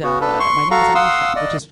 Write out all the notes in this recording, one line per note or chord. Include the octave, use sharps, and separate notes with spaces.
B3 F#4
D4 A4 B4
C6 C#6
F#4 A4 F5 A#5 C#6
F5 F#5 C6 D#6 E6
D5 D#5